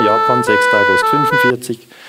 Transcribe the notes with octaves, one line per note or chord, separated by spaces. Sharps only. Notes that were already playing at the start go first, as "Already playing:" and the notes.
Already playing: A4
B4
A4
B4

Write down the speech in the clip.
Japan, 6. August 1945,